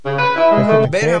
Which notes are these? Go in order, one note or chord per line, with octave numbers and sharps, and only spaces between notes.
C#3
B4
E4
G#3
A3